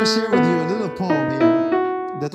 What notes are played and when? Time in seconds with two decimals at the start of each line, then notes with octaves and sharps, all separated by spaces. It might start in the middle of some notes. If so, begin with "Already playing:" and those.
Already playing: A3
0.33 B3
1.10 D#4
1.41 E4
1.72 F#4